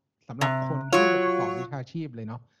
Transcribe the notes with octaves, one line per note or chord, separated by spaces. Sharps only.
C3
F#3 F4 C#5